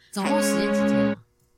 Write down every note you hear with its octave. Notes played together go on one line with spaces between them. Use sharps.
G#3 C#4 C#5